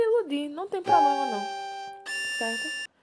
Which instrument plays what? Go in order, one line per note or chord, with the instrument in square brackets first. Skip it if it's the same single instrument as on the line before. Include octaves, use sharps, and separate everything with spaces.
[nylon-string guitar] G4 C#5 G#5 [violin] G5
[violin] A6 F7